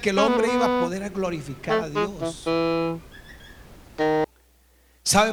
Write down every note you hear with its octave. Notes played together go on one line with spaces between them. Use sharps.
C#4
B3
A3
B3
A3
G#3
E3
E3
D#3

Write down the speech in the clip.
que el hombre iba a poder glorificar a Dios? ¿Sabe